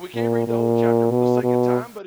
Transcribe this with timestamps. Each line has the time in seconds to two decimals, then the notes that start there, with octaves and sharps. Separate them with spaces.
0.15 A#2
0.48 A#2
1.11 B2
1.43 B2